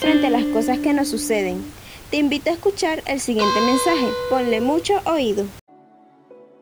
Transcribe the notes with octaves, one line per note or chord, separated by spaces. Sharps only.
D4 C5
B4 C6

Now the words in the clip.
frente a las cosas que nos suceden. Te invito a escuchar el siguiente mensaje. Ponle mucho oído.